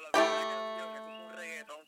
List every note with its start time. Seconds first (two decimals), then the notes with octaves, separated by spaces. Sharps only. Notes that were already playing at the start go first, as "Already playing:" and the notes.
0.14 A3 E4 G4 G5